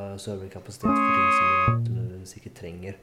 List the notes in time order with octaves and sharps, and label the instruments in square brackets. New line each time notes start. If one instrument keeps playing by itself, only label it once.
[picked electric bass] A3 C#4 [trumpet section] C#5 C6 D#6
[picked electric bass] A#2